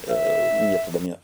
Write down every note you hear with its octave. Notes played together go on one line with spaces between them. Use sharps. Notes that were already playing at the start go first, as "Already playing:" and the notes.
E5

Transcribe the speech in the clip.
э, методами